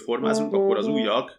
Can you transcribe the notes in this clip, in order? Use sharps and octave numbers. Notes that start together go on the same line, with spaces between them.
A3
G3
A3